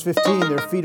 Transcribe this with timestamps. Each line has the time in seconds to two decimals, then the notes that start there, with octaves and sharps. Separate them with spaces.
0.17 D#5
0.25 G#3 D#4 C#5
0.42 A#4
0.58 A#4